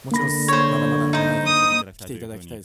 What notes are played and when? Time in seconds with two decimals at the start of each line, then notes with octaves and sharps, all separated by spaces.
0.12 D3 A#3 B5 A#6
0.48 C5 C#5
1.13 D#4 C5
1.46 D#6